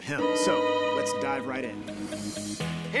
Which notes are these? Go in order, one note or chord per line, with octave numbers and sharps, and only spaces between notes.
D4 D#4 A#4 B4 D#5 B5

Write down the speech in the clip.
him. So let's dive right in. Hey,